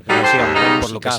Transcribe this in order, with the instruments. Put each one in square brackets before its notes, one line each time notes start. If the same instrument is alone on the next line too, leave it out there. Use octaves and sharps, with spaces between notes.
[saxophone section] G#2 F#3 G3 D#4
G4 A4 C5
D#2
G#2 C#3 G3 D#4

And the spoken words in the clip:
Pero sí, hombre, hay por lo que sea.